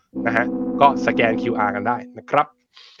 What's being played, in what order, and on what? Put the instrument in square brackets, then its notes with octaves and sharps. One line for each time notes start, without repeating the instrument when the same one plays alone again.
[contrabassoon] C2 [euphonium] B3